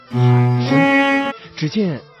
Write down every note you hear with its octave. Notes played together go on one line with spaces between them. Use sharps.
B2
C#4